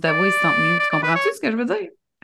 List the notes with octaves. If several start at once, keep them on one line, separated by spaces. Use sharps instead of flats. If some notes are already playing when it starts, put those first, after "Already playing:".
D5
D5
D5
B4
C#5